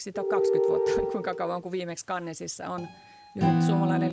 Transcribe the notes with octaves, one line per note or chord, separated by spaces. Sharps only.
G4 A4 A#4
G#5
E3 B3 C4 E4